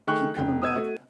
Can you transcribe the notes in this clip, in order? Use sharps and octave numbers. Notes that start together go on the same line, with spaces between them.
D#3 A3 G#4 G5 C#6 F#6
F1 G5
D#6 E6 G#6 D#7
A3 F#4